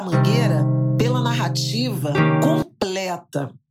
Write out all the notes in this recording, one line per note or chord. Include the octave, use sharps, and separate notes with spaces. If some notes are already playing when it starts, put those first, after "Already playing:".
C3 D#3 G3
D#3 A#3 C#4 G4